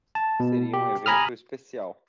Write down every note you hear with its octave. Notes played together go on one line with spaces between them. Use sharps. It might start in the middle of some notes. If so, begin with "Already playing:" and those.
A5
B2
G4
G#5 A#5 B5 D#6 F6